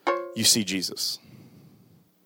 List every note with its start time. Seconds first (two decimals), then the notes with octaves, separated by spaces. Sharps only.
0.07 F4 C5 C#5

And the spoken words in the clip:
you see Jesus.